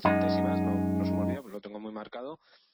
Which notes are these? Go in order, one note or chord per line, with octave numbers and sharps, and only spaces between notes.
F#2 G#3 D#4